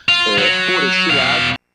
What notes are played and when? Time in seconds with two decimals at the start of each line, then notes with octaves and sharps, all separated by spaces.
0.09 F4
0.38 F#3
1.10 B2 F5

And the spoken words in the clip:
é, por esse lado,